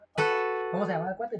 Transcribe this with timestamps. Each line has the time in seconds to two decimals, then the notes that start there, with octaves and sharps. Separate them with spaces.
0.18 F#4 A4 B4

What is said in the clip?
¿Cómo se llamaba el cuate?